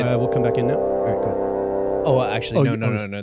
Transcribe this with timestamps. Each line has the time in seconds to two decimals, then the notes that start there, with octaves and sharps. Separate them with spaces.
0.04 C2 G2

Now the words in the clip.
Uh, we'll come back in now. All right, go ahead. Oh, actually, Oh, no, you- no, oh, no, no.